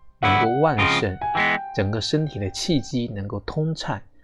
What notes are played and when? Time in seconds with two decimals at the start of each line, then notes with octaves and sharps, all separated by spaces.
0.23 D3 F#3 B3 E4 F#5
0.78 C#3 F3 G#3 C4 F4
1.21 G#5
1.35 E3 G#3 B3 G5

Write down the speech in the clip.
能够旺盛，整个身体的气机能够通畅，